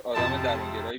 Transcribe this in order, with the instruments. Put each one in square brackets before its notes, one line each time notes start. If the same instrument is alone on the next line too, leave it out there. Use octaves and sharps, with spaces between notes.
[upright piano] F2 C3 F3 [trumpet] A5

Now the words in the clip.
آدم درونگرایی